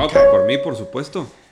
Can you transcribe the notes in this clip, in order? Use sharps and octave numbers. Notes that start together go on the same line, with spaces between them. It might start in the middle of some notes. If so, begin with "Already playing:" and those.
C#5